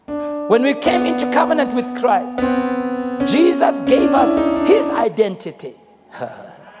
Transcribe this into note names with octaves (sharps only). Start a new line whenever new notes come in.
D4
B3
B3
C4
C#4
C#4
D4
E4
D#4
D4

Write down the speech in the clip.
When we came into covenant with Christ, Jesus gave us his identity